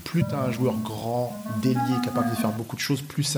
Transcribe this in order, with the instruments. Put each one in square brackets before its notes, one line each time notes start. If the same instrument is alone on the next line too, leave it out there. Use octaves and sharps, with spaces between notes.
[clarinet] G3
G#3
A3
A3
G#3
A3
G#3
A3
C#4
B3
B3
A#3
A3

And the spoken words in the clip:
Plus tu as un joueur grand, délié, capable de faire beaucoup de choses, plus c'est